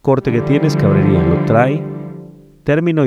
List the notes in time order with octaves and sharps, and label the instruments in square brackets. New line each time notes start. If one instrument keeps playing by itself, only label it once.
[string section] D3 E3 F3 G3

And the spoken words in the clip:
corte que tienes? Cabrería, lo trae. Término